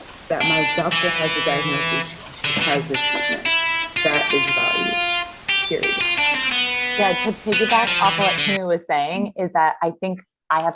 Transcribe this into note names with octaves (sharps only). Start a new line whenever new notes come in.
D4
E3
D3
E3
D4
E4
F4
G4
F4
F4
G4
G4
F4
D4
C4
B3
B3
G3
F3
E3
E3
D3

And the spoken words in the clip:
that my doctor has the diagnosis, she she has the treatment, that is value, period. Yeah, to piggyback off of what Kimmy was saying is that I think I have